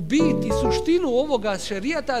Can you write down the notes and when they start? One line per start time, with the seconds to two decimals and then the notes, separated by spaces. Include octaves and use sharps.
0.19 C#3 F#3 A3 D4 B4 D5
0.50 C#2 A4 C#5
0.64 F#4 A4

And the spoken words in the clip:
biti suštinu ovoga šerijata